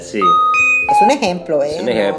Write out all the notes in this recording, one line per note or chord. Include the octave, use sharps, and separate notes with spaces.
D#6
D#7
G#5